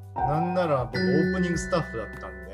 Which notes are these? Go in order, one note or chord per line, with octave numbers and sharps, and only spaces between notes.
F#5 G5 A#5
F#3 F#6 A6 B6